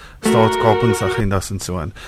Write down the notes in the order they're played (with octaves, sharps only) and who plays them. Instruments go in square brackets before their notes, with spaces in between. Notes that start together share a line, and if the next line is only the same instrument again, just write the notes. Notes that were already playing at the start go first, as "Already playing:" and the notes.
[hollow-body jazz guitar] A3 [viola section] F#4 A#4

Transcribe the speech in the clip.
staatskapingsagendas en so aan.